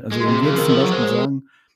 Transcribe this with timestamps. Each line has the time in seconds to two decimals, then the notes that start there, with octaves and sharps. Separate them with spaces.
0.12 G#3 G#4
0.20 F#4
0.27 C3 G#4
0.42 C#3
0.51 F3 G#4
0.58 D#3 A#4
0.69 F3 A#4
0.80 F#3 G#4
0.91 G#3 C5
1.03 C#5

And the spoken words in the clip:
Also wenn wir jetzt zum Beispiel sagen,